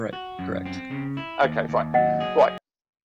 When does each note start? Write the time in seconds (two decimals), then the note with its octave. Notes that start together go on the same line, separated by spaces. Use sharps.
0.13 F#4
0.39 F#2
0.66 C4
0.91 C#3
1.17 E4
1.43 D#2
1.69 D#2
1.94 F#3 D#5 F#5
2.20 G#4